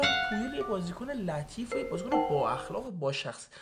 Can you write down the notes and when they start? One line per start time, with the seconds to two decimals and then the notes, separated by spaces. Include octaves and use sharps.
0.02 F5 F#5
0.32 A6
0.61 D6
1.72 A#4 C5
2.12 D#4 A#4 C5 F#5 G5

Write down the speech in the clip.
من پویول یه بازیکن لطیف و یه بازیکن با اخلاق و با شخص.